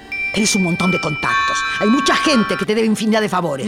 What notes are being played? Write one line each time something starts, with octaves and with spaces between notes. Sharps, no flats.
D7
E6 D7
C#6 G6 A6
E6
F6